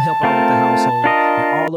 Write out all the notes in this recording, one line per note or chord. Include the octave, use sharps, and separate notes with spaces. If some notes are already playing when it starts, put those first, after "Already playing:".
Already playing: A5
A3 C4 F4 A#4
D4 F4 A#4 D#5